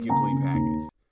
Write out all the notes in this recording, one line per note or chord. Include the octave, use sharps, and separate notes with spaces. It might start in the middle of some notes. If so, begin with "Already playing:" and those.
Already playing: A#3
C#3 G#5 A#5
C#3
D#2